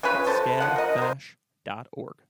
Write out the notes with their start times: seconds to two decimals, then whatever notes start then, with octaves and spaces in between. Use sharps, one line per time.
0.03 F3 C#4 G#4 B4
0.27 A4 B4 C5 A5
0.60 F3 F#5
0.76 A#4 D#5
0.98 A#4 C5